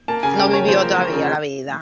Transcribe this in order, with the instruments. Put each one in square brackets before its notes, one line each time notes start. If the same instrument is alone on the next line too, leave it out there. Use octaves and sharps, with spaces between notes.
[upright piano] A#3 A5
C#3 G#5
C#4 G5
C#4 C#5
F3 C5
A#3
F3
C#3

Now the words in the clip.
No vivió todavía la vida.